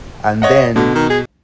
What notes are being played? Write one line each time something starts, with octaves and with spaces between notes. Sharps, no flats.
C#5 D#5 F#5
B2 D3
D#3
G#4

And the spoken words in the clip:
And then